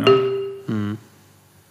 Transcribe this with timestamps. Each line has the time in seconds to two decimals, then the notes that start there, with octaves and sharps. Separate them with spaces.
0.07 G4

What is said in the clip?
Ja. Mhm.